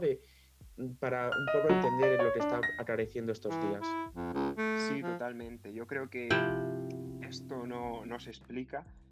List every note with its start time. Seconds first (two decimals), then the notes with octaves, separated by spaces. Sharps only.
1.32 F6
1.47 D#5
1.69 F#3
1.84 A#5
2.02 D5
2.19 C#5
2.40 D4
2.63 A#6
3.49 E3
3.81 E4
4.15 F2
4.33 C#2
4.58 A3
5.02 F3
6.30 C3 F3 E4 G5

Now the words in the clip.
De, para un poco entender lo que está acareciendo estos días. Sí, totalmente. Yo creo que mm, esto no, se explica